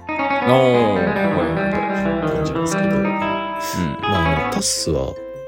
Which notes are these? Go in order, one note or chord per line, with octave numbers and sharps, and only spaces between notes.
D#4
C#4
C#4
B3
G#3
G3
G#3
G3
E3
D#3
E3
G3
G#3
G3
E3
D#3
E3
G3
D#4
E4
G#4
E4
C#4
B3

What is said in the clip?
おーはいはいはい。感じなんですけど。うん。まああのタスは